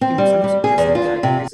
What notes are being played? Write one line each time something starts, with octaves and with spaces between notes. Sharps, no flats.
C4
G3
G3
G#4
E2
F4
C3